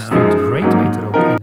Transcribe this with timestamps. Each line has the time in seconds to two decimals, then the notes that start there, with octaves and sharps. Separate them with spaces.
0.11 F#2 F3 G#3 D#4 G#4
0.62 G#2 F#3 A#3 D#4
1.14 F3 B3 D#4 A#4